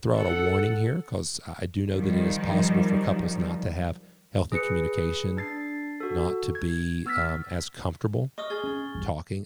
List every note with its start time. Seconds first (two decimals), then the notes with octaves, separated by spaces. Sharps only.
0.16 A4 F#5
1.93 D#3 F3 G3
4.52 G#4 B4 C#7
5.37 D4 A6 C7
6.00 F#4 A4
6.55 G#6
7.06 B3 E6 F6 A6 B6
8.38 D#5 C#6 D#6 F6
8.50 G#4 A6 G7
8.64 C#4
8.95 A#1 E2 G2